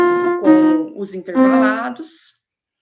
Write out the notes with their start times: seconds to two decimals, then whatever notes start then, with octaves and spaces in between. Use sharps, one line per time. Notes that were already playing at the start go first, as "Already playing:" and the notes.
Already playing: F4
0.46 D#4
1.36 C4